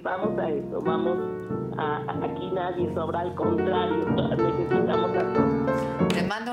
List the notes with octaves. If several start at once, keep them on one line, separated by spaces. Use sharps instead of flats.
C#5
C2 C3 F3 A#3 F4 D#5
A1 A2 F#3 C4 D#4 F#4
F#4
A4
C#2 C3 D#3 F#3 A4
A4
F2 D#3 A#3 C#4 F4
F#1 F#2 D#3 A#3 D#4
F#2 D#3 A3 D#4 A4
F#4
A4
A#4
F1 D#2 C#3 A3 D#4 A#4
A4
A#1 A#2 F#3 A#3 F#4
A4
F#4
D#2 C#3 A3 C#4 A4
C5
F#1 F2 D#3 F#3 A3 C#5